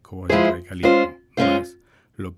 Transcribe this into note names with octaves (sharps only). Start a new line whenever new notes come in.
F3 G#3 E4 G#4 C5
G#3 C#4 F4 C5
G#3 C#4 F4 C5